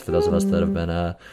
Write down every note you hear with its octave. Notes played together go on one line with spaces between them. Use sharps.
G4
G#4
G3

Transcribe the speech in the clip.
For those of us that have been uh,